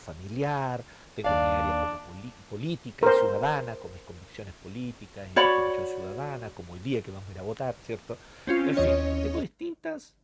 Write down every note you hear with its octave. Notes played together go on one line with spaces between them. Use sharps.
D#2 D4 D5 F5
A#4 C5
F#4 C#5 D5 B5
C4 C#4 F4
D#2 E3 C#4 C#5 D#5